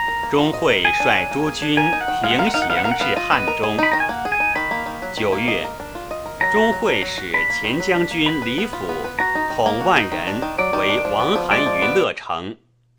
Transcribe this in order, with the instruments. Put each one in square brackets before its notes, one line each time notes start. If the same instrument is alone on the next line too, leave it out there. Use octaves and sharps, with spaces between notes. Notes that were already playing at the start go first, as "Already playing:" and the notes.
Already playing: [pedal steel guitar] A#5
[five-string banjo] A#4
A#3
F4
D#5
A#4
[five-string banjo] G#4 [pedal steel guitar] G#5
[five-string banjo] D4
F#3
A#3
G#4
D4
[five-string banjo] A#4 [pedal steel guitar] G#5
[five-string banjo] D#4
[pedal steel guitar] F#5
[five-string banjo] D#3
[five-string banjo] G#3 [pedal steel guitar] F5
[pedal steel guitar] F#5
[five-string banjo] A#4 [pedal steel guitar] F5
[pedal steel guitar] F#5
[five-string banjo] D#4 [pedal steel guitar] F5
[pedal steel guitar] F#5
[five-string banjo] B3 [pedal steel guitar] F5
[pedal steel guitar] F#5
[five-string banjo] A#4 [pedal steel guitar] F5
[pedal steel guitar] F#5
[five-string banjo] B3 [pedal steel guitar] F5
[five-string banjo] F4 [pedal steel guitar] D#5
[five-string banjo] B3
A#4
G#4
[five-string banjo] D#4 [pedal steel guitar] B5
[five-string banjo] D#3 [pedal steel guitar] A#5
[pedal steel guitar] G#5
[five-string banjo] A#3 [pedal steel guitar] F#5
[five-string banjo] G#4
[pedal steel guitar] G#5
[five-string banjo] D#4
[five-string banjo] D#3 [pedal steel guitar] B5
[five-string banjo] A#3
D#3
F#3
D#3
A#3
D#5
A#4
D4
F4
D#5
A#4
[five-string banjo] F#3 [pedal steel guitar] A#5
[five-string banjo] F#4
F#3
D4
F#3
F#4
[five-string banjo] D4 [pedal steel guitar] B5
[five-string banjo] A#3
D#3
F#3
D4
A#3
[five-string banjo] B3 [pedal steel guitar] B5
[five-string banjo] B4
B3
F4
B3
B4
[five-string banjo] F#4 [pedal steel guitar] A#5
[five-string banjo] D#4
D#3
A#3
F#4
D#4
D#3
D4
D#3
[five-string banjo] F#3 [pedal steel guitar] D5
[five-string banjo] D#3
D4
F3
B3
F3
[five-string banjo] G#3 [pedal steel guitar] D5
[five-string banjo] F3
B3